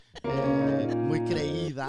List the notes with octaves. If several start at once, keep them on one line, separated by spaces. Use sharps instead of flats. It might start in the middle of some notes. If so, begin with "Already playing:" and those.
C#3 A#3
C#4
D#4
A#2
F2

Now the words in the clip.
eh, muy creída.